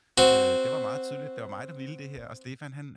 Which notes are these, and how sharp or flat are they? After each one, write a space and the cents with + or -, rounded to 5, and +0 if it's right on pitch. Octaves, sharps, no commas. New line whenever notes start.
C4 -5 F#4 +0